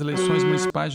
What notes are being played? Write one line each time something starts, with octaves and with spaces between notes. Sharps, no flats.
F#3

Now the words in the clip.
eleições municipais